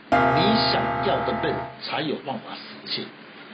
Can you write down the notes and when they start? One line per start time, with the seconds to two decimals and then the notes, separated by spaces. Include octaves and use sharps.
0.12 D#1 C3 F5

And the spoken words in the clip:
你想要的梦才有办法实现。